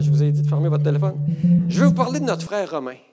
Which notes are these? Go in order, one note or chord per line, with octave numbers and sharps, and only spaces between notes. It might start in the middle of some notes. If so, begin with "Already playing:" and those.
Already playing: D3
E3
F3
E3
F3
E3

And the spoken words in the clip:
je vous ai dit de fermer votre téléphone. Je vais vous parler de notre frère Romain.